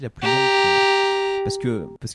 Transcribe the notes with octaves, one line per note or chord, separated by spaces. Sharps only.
G4 A#5